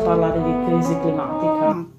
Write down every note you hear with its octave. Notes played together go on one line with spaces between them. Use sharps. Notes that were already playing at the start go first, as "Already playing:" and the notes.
Already playing: A3
B3
C#4
D#4